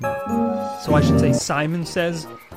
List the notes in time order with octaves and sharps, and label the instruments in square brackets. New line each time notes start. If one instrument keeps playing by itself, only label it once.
[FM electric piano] C#5 G#5 E6
[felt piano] G#2 A#3
F#5
[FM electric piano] F2 B2 D#3 [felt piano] D#4 [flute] D5
[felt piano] C3 A#3 C#4